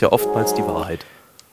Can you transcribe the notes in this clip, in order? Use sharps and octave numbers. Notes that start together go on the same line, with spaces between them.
G#2 F#3 G#4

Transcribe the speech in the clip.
ja oftmals die Wahrheit.